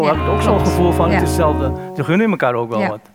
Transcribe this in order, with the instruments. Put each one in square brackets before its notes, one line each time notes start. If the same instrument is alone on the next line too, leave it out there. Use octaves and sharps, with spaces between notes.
[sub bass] E2 [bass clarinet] C#3 [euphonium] F#3 [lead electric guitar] D#4 C6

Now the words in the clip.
Ja, heb ik ook zo'n gevoel van, Ja. het is hetzelfde. We gunnen elkaar ook wel wat.